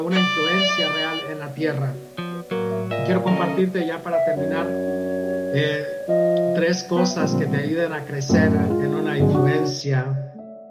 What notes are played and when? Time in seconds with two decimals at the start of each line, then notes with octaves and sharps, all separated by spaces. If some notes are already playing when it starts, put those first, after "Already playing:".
0.12 D5
2.18 F3
2.51 A2 F#3 A#3
2.91 A#2 D#5 E5
3.27 D#3 C#4 A4 A#4 D#5
4.12 E5
4.37 F#2 C#5
6.08 F3 D#5
6.96 B3 B4 G5
7.20 A#2 D3 F3 G3 G#3 C4
8.29 F#2 A2
8.68 G#3 F4
9.19 G#1 D3 F#3 G#3
9.31 D4 F#4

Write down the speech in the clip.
una influencia real en la tierra. quiero compartirte ya para terminar eh, tres cosas que te ayuden a crecer en una influencia